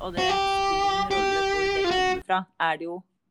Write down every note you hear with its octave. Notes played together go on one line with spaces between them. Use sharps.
F#4
G4
G4
F4
F#4